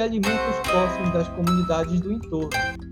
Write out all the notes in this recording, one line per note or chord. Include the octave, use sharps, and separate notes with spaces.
A3 C4 C5 F#5
C4 E4 D#5
E6
C5 G5